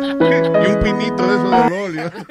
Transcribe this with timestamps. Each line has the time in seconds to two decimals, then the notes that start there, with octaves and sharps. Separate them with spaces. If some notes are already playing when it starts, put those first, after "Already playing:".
Already playing: C#4
0.20 E3 B4
0.54 G#3 D#5
0.87 B3
1.19 B3
1.52 A#3 F#5